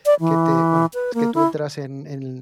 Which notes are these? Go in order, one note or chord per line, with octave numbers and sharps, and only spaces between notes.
D5
E3
B4
A#3
E4